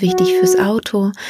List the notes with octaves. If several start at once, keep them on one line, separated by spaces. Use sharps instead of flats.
F#4